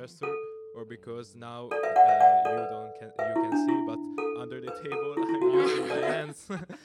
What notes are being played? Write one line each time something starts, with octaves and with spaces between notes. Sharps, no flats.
A4
A4 D5
B4 E5
D5 F#5
B4 E5
D5 F#5
A4 D5
B4
B4 E5
E4
D4
E4
A4
B4
A4
E4
E4
F#4
F#4
B4
A4
B4
A4 D5
B4 E5